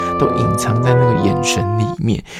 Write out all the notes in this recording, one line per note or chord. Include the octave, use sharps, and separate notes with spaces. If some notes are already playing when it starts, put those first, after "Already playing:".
Already playing: F2 D5
B2
E2
B3 B4
F4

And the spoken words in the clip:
都隐藏在那个眼神里面。